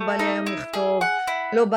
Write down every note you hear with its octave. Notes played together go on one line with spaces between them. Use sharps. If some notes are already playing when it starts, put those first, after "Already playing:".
Already playing: A3
D#4
E4
G#4
F#5
E4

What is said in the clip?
בא לי היום לכתוב, לא בא